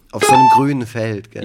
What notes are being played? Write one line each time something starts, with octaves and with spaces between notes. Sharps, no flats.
G#4
G#5
A5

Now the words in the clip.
Auf so einem grünen Feld, gell?